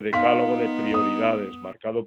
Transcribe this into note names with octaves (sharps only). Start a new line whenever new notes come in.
B3 D#4 F5 C6 B6
D#6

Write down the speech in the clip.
decálogo de prioridades marcado